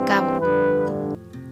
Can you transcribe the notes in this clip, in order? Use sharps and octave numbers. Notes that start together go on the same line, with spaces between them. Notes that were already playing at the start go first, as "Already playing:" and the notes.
Already playing: G2 E3 C4
G2 D3 B4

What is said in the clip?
cabo.